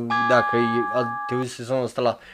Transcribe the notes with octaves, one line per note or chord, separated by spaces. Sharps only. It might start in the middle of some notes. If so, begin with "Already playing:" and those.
G#5 D6 G#6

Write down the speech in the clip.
dacă e, te uiți sezonul ăsta la